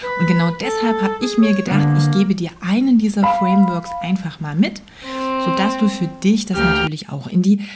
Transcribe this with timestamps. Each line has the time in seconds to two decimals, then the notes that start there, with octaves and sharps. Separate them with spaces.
0.02 B4
0.62 A4
1.20 G#4
1.41 C#5
1.67 D3 A#3 B3
3.23 F5 B5
5.06 C4
6.53 D2 A#3 G4 G5 F6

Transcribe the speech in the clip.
Und genau deshalb habe ich mir gedacht, ich gebe dir einen dieser Frameworks einfach mal mit, sodass du für dich das natürlich auch in die